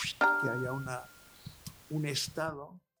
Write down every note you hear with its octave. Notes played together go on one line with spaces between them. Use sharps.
D4 G4 A#5 F6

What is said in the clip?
que haya una, un estado